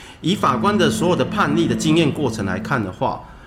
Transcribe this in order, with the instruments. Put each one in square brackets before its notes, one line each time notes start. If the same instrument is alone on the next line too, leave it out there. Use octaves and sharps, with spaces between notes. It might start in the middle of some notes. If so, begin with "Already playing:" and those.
[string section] F2 A2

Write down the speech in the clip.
以法官的所有的判例的经验过程来看的话，